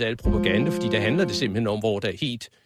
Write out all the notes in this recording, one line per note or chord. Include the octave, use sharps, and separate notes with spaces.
F3 G#3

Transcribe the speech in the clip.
al propaganda, fordi der handler det simpelthen om, hvor der er helt